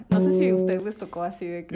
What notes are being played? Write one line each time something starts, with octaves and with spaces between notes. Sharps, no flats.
F#3